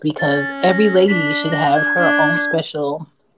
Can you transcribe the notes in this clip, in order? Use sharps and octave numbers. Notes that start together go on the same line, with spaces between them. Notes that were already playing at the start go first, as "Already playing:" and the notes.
C#4 A6
A#6
D4 B6
A#6
G#6
D4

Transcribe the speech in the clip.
because every lady should have her own special